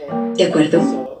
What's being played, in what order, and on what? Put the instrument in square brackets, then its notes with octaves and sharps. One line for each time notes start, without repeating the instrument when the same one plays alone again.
[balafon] E3 G3 A#3 [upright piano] A#4
[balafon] E3 A#3 C#4 E4 [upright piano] G4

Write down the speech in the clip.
De acuerdo.